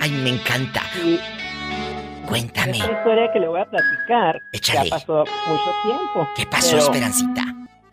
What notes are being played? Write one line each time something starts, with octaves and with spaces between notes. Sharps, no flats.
A3
A3
F#4
G#3
G#3 C5 E5
G#6
G#4 G#5
B3